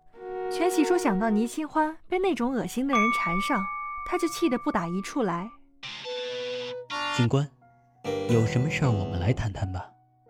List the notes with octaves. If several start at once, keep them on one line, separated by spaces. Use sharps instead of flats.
F#4 A#4
D6 C#7
C3 G#3
B2 B4 A5
D4 F4 A#5 C#6 F6
G1 G2 A#3
D#1 B4
E2